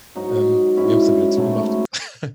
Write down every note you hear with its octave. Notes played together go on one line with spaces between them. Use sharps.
G#2 F#3 D#4 F#4
G#2 F#3 C#4 E4
G#2 F#3 A3 C#4
A3